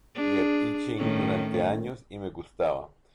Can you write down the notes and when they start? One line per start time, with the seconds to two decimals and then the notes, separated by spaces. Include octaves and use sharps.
0.15 D4 G#4
0.98 A2 D#3 C#4